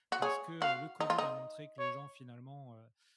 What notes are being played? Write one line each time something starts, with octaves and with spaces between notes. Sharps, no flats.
F#4
G#4 C#5
F#4 F5
D#4
F4
D#4
C#5